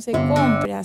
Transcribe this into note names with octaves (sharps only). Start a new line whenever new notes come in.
G1 C3
D3